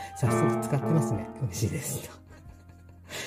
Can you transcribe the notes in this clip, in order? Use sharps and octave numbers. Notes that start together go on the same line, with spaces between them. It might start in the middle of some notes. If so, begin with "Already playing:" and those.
Already playing: G5
A#2 A3
A#2 A3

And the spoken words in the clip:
早速使ってますね。嬉しいです。